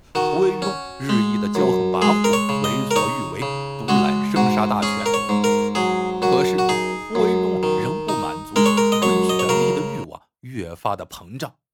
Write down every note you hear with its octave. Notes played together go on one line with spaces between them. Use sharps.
D#3 F#4
C#4
G#3
F#2
G#3 G#4
A#4
C#5
C#3
D#5
A#4
D#4 C#5
C#3
G#3 F#4
G#2 F#4
C#4 G#4
A#4
C#5
G#2
A#4
F#3 G#4
F#2 F#4
F#4
D#4 G#4
F#2
D#3
D#4
G#3 A#4
C#5
A#4
D#5
F#2 C#5
D#5
C#5
C#3 A#4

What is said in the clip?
胡惟庸日益的骄横跋扈，为所欲为，独揽生杀大权。可是胡惟庸仍不满足，对权力的欲望越发的膨胀，